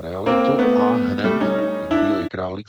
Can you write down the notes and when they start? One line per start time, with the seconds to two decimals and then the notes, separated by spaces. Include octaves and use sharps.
0.26 A#3 C4
0.58 A3 B3
1.24 G3 A3
1.40 C#4 D#4
1.91 D4 E4